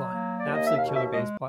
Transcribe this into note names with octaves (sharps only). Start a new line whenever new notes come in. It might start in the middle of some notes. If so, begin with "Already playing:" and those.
Already playing: F#3
A#3
D#2 D5
D#5
E5
B2 F5
E5
G#3 D#5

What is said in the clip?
line, absolutely killer bass